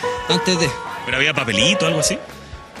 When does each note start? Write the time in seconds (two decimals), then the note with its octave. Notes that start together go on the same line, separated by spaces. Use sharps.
0.03 B4
0.30 A#4
0.56 B4
1.53 C#5
1.60 C5
1.73 C#5
1.87 D5
1.99 D#5